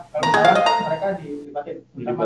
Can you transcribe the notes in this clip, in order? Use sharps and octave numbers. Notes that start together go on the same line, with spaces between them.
A#5
G#4
F5
D#5
A#5